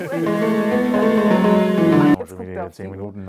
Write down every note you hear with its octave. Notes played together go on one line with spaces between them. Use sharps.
E3
G#3
A3
B3
G#3
A3
G#3
F#3
G#3
E3
D3